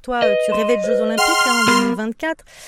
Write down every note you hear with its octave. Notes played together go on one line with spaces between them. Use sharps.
B4 D#5
C6 E7
B4 C5
G#4 F#5 G5 C6 F6
B3 A#4 B5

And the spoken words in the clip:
toi. Tu rêvais de Jeux Olympiques hein, en 2024